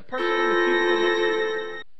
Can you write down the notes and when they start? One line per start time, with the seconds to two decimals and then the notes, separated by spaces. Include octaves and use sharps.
0.18 E3 C4 F4 A4 A#6